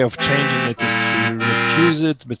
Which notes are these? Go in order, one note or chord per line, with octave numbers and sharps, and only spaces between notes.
E3 A3 C4 G4 C5
A#2 G3 A#3 E4 A4
A#2 G3 C4 F4 A#4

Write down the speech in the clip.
of changing it is to refuse it but